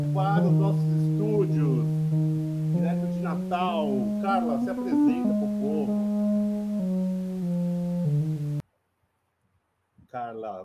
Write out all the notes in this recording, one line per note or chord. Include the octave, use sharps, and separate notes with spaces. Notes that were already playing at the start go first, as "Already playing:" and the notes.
Already playing: D3
D#3
F3
D#3
D#3
D#3
F3
F#3
F#3
G#3
A#3
B3
B3
D4
B3
G#3
G#3
F#3
F3
D3
D#3
D3